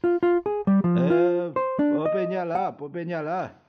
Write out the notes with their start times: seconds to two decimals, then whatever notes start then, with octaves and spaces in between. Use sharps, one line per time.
0.04 F4
0.23 F4
0.46 G#4
0.67 G3
0.84 F3
1.10 F4
1.56 C5
1.79 D4
2.05 D#5
2.55 F#5